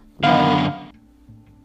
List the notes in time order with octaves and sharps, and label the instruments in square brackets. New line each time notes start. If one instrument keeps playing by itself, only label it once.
[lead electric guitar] F#2 D3 [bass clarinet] B3 [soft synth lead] F5